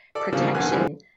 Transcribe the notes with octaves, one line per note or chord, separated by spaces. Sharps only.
A4 D5
C#3 F3 G3 A#3 C4 D4
B1 G2 A#4 G#5 F#6
E3 F3 G3 G#3 B3 C4